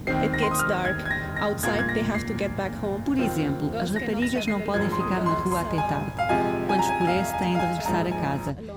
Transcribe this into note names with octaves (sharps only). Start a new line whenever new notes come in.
D#2 D#3 C4 C7
A#6
C6
D#6
F6
G#6
G#6
A#6
A#6
A#2 A#3 F4 G#6
G#6
A#6
C7
D#2 D#3 C4 F4
A#6
A#6
D#7
C7
G#1 G#2 F3 G#6
C6
D#6
C6
C6
G#5
F5
F2 C3 G#3 F4 G#5
G#5
A#5
G#5
G#5
F5
G#5
F5
G#5
A#1 G#2 F3 A#5
G#5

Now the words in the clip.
it gets dark outside. They have to get back home. Por exemplo, as raparigas não podem ficar na rua até tarde. Quando escurece, têm de regressar a casa.